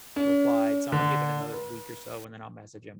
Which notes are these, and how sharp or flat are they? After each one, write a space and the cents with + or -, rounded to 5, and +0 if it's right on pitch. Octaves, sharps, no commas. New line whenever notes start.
C#4 +40
D3 +5
B4 -45